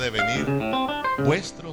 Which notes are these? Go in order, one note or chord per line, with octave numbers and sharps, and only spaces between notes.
F5
D2
C#3
A2
C4
D4
C5
C#3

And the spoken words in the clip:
de venir vuestro